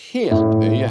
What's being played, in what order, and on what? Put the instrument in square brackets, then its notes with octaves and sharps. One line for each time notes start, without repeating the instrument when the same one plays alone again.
[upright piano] A2